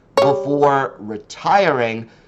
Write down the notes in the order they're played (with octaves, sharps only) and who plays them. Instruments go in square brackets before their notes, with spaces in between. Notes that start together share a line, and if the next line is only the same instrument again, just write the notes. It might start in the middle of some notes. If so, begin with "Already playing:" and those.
[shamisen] G3 C#5